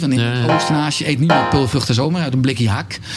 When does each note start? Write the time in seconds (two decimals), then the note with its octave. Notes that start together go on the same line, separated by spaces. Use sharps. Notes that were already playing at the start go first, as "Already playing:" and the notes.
0.49 D#3 G#3 C4 F4
1.30 D#3 G#3 C4 F4